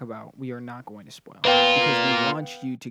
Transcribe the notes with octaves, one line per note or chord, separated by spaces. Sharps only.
A#3 B3 F4 F5 G5